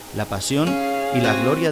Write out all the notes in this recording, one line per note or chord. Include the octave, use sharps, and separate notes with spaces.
C#4 G#4 F5
C4 F#4 G#5